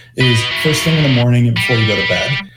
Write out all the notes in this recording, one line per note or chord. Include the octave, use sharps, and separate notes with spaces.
B4 D#5
F#3 E4
G3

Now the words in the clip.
is first thing in the morning and before you go to bed